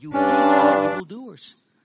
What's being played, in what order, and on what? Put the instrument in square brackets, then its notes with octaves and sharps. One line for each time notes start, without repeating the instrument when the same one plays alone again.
[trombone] G2 [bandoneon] C#4 [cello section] D4